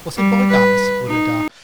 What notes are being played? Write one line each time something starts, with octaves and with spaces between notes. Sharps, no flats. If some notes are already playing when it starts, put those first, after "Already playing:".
G3
B4
D#4